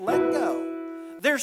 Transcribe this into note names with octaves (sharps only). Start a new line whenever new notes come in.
E4 F#4 B4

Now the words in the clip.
let go there's